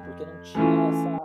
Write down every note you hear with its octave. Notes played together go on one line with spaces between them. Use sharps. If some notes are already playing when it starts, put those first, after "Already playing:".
Already playing: F2
E3 A3 C#4 F4